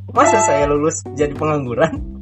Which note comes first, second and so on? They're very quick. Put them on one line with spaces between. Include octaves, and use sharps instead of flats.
F4 E5 A5